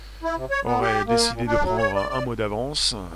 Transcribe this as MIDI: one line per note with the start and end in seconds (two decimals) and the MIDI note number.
0.23 0.35 64
0.36 0.45 48
0.51 0.60 73
0.65 0.80 59
0.81 1.03 67
1.07 1.32 58
1.33 1.42 46
1.47 1.63 62
1.63 1.77 54
1.78 1.91 73
1.96 2.08 74
2.09 2.23 74